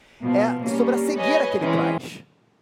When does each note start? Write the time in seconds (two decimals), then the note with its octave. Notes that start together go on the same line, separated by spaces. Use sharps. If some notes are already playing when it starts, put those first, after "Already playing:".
0.22 B2 F3
0.63 G3 A#3 C#4
1.15 B4 C#5 D#5 G#5
1.60 C3 E3 G#3 C#4